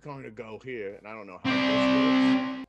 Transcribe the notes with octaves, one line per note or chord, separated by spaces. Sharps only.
C4 D5